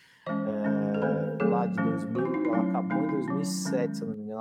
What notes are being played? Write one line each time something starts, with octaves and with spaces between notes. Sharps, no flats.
E3 G#3 C#4 D#5
D#3 G#3 C#4
A4
D#3 A3 C4 C5
F#3 A3 C4 G#4
E3 A3 C#4
E3 C4 F#4
E4
D#4
E4
F#3 A3 C#4
D#3 A3 C4 D#4
E4
F#3 C#4
D#3 G#3 C#4